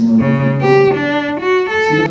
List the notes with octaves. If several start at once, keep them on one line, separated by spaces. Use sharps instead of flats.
C#3
G4
D4
F#4
A4